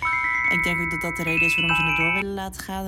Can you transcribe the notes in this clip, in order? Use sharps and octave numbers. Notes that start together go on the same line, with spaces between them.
B5 E6 G6 C#7
C7
B6
C7
C#7
D#7
E7
F#7
G#5 B5 E6 G6 E7
D#7
D7
C#7